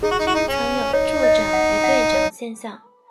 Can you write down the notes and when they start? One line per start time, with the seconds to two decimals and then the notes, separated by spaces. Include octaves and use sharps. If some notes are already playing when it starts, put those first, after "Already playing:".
0.03 D#4 G#4
0.11 F#4
0.19 D#4
0.27 F#4
0.35 D#4
0.48 C#4
0.93 D#4 C#5
1.23 D#5
1.53 F#5
1.84 F#5
2.14 C#5